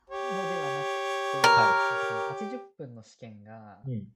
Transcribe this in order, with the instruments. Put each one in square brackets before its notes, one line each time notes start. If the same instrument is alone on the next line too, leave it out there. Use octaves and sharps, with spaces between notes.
[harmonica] G4 C#5
[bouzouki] A#4